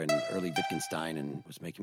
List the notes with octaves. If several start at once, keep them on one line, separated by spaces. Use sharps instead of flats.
E5
G5